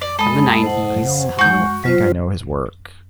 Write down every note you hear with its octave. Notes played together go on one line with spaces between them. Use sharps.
D5
G#3 A4 D#5 B5
C5 F#5
G#3 F#4 G6
F#3 F4 C5